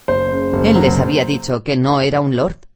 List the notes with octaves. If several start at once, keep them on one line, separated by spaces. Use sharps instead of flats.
F#1 C5
C#3
F#1
F#3